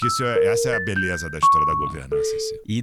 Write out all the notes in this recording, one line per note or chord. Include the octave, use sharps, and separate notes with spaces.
E6
A#4
A6
G6
C#6
A4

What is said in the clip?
que isso é, essa é a beleza da história da governança. Assim. E